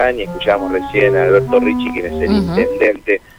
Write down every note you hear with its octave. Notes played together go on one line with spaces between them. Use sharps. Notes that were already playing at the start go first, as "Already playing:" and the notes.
F3
C#4
C3
B3
D#2
B4